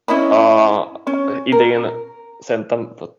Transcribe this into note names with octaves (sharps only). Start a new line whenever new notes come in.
C#4 E4 D#5 B5
C#4
A#4